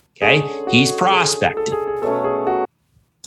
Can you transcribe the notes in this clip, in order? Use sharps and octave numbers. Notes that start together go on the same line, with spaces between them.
D3 G#3 C#4 G#4
F#4
G#4
A4
G#4
G#4
B2 F#3 A3 C#4 A4
G#4
F#4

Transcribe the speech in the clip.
Okay. He's prospecting.